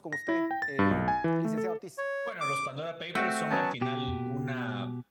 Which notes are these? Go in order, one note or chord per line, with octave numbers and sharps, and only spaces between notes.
A#6
E4
G5
A6
G2
B1
G#5
E3
A3
A4
C#5
D6
A3 C4 F#4
F#3 B3 C#4 A5
B2 G4